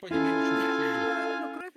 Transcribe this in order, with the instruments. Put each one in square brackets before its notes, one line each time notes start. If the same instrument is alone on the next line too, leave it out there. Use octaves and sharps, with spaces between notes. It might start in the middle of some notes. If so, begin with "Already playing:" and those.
[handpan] C#4 E4 [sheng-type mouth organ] F4 F5 G#5 [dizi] A4